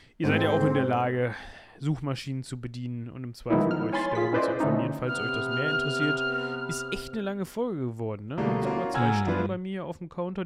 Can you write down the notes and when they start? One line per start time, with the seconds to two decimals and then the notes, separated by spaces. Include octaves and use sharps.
0.24 D2 G#2 C4
3.50 D#3 F3 G#3 B3 D#4 E4
3.71 F6
3.93 C#5 G#5 B5 C6 A6
4.15 F4 G#4 B6
4.33 C#4 E4 B4 C5 D5 D#5
4.60 D3 A3 C#4 D#4
5.08 C3 B3 F6
8.37 B2 D3 E3 G3 A3 A#3
8.62 A#3 C#4 F4 F#4
8.94 F#5 G#5 A#5 E6 F6 G#6
9.27 F3 B3 D4 E4 F4 B4